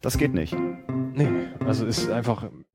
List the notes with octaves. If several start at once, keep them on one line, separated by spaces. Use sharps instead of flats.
C3
F3 C4 F4
C3
F3 C4 F4
C3
F3 A#3